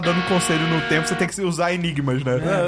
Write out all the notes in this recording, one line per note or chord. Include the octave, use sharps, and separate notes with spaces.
A#3 F#4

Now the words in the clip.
dando conselho no tempo, você tem que usar enigmas, né?